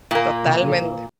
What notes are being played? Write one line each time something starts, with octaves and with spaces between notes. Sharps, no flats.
A#2 A#3